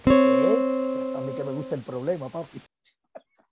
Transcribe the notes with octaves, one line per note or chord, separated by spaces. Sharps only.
C4 C#5